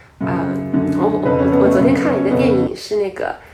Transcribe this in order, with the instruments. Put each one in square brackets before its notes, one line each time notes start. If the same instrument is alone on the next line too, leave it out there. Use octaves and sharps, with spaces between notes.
[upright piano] F#2 C#3
F#2 D3
F2 C#3 B4
C#4
B3
A3
F#2 C#3 B3
B3
C#4
F2 C#3 B3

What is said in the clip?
嗯，我我我我昨天看了一个电影，是那个。